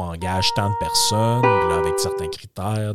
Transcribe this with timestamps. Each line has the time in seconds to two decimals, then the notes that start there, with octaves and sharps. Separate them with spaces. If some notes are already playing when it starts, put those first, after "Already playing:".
0.22 A#4
1.43 G4 B4